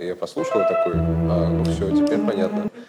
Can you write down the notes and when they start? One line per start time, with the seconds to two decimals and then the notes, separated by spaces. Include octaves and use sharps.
0.38 C5
0.51 E5
0.93 E2
1.91 D4
2.14 G#3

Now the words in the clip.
И я послушал и такой, а, ну все, теперь понятно.